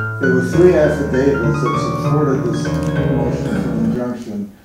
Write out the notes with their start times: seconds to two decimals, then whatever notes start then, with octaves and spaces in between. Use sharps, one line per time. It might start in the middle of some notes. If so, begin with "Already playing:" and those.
Already playing: A2 A3 F6 G6
0.23 F3 F#6
0.53 D#2 G#6
0.83 G3 G6
1.13 A#3 G6
1.34 F6
1.43 D3
1.54 D#6
1.65 C#6
1.73 E1 D6
2.04 D3 D#6
2.34 E1
2.53 G#6
2.65 D#2 G6
2.88 G#6
2.95 C#2 G6
3.26 E3
3.55 G3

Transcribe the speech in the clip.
There were three affidavits that supported this motion for an injunction.